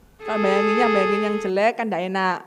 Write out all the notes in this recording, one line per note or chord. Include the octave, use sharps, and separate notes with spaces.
G#4 A4